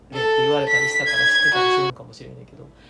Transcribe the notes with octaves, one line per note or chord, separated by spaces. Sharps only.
A4
B6
G#6
F#4